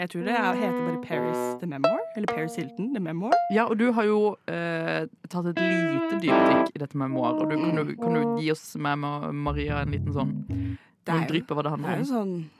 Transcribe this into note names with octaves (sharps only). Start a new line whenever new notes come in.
B3
B2
E5
A#3
F5
E4
G3 C4 D#4 E4 A4
D#4
A#3
C#2
D2 A#2 D3 E3
F#2 C3 G3
D3 G#3 B3
F2 A2 C#4